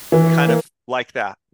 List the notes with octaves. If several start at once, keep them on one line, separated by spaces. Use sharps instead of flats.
E3
A#3